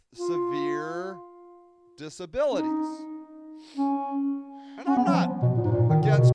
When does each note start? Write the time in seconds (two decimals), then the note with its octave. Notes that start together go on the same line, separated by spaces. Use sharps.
0.18 F4
2.52 C#4
2.57 D#4
3.77 C#4
4.87 C#4
4.97 B3
5.07 F#3
5.12 F3
5.42 B2
5.57 A#2
5.64 G#2
5.72 A#2
5.89 D#3
6.03 C#3
6.17 B2